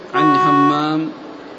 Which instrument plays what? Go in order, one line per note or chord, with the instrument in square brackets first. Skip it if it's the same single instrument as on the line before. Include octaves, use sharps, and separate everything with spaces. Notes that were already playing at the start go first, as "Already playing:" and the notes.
[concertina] F#4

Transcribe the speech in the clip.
عن همام